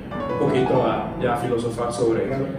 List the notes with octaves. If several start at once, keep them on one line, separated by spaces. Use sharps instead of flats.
E2 D3 D5
C#5
B4
A2 E3 E5
F#5
G#5
A5
F#2 E3
E2 D3